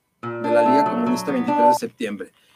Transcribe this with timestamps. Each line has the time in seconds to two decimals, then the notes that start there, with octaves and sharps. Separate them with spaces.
0.23 A#2
0.44 D4
0.66 A3
0.86 F#3
1.06 F#3
1.28 B3
1.48 D4